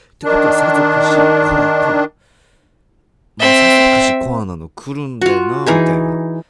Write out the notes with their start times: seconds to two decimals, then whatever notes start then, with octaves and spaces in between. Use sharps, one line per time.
0.24 D#3 D4
3.40 C4 E5
5.21 F4 F#4
5.66 E3 D#4 G#4